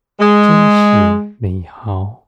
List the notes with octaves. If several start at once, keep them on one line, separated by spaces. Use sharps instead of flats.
G#3